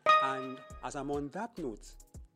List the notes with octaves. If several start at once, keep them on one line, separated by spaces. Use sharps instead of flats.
D#5 D#6